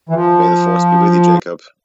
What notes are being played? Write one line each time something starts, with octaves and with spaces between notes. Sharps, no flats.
E3
F3